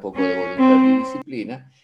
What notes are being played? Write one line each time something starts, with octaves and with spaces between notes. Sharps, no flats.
C#4
C4